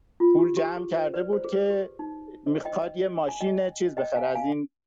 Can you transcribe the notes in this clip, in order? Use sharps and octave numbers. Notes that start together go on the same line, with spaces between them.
F4
G4
G4
G#4
C5
B4 D5
C5
G#4
B4
G4
D#4
C5 D#5
D#5 G5
G#5
D#5 G5
D#5 G5
F5 G#5
F5 G#5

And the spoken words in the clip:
پول جمع کرده بود که می‌خواد یه ماشین چیز بخره. از این